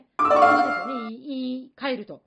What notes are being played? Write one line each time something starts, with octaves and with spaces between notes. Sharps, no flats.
D6
E6
D5
C#6
F5